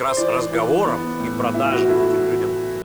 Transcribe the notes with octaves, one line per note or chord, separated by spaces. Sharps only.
C5
E3 D5
E3
B3
A2
E3 E5
E4
F#4
A3 E4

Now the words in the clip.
раз разговором и продажей этим людям